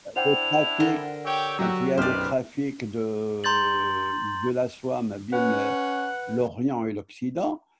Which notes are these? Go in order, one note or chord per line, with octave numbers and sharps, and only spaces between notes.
D4 E4 C5 F#5 G5 F7
D3 A#4
G4 C#5 G5 E6
F#3 F#4 G4
B1 F#2 G4 B4 C5 D5 F6
A#5 C6 G6 A6 F#7
C#4 B4 F#5